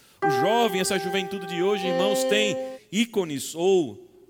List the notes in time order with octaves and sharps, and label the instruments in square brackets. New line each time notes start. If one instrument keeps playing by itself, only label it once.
[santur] G4
[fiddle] C4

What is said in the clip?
O jovem, essa juventude de hoje, irmãos, tem ícones ou